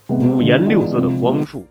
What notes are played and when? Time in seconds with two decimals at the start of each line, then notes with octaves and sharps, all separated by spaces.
0.09 C3 G#3 B3
0.38 D3 G#3 D4 F4
0.67 E3 G#3 B3 D4 F4
0.95 C3 F3 G#3 C4 F4
1.25 G#3 B3 F4